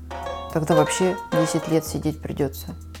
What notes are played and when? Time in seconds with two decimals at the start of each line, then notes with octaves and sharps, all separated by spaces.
0.11 C#3 F#3
0.26 C#5
0.71 C5
0.86 A#4
1.02 A#4
1.32 D#3 A#3 C#4 C5
1.47 C#5
1.62 D#5